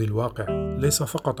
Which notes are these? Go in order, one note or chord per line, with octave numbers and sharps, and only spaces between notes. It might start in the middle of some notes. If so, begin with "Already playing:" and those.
D#2 G3 E5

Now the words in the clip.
الواقع ليس فقط